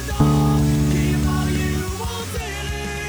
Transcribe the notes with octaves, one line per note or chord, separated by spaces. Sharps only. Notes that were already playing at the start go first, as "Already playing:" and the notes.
D2 D3